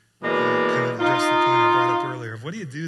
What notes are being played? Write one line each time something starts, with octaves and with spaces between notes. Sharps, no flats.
B2 E3 F#3 G#3 A#3 D5
D#4 F4